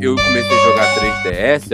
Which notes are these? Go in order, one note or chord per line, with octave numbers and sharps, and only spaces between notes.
D5
C#5
F#5